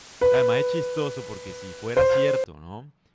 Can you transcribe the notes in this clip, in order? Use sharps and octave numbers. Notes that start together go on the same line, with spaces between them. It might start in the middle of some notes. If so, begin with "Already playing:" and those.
B4
C5